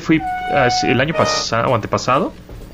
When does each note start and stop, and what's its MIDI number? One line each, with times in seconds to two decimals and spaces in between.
0.21 0.97 78
1.13 1.40 37
1.13 1.40 50
1.13 1.40 62
1.13 1.40 70
1.13 1.40 75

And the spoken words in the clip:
Fui hace- el año pasado o antepasado